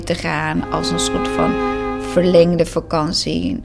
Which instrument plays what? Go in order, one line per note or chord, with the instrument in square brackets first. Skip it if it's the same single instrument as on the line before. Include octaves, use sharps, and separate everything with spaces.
[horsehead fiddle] C4 G#4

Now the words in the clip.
te gaan als een soort van verlengde vakantie.